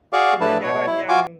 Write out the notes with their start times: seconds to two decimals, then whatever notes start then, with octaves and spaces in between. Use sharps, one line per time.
0.13 F#4 G#4 D5 F5 C#6 D6
0.41 A2 A3 D4 E4 B4 A5
0.63 B2 C#5
0.87 E4
1.09 F4 F#4 G#5 D6